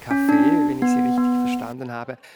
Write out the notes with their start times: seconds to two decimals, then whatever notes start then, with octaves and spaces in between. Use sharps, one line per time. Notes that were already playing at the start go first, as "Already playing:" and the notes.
0.11 C#4
0.29 D4
0.82 B3
1.18 B3